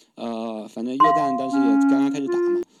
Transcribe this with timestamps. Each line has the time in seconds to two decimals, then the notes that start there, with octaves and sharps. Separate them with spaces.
1.00 F5 C6
1.52 C#4
2.26 F4